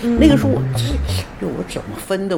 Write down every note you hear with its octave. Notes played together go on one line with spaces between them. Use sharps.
C#2
C#3
G#2
C3
A#2
C#2
F#2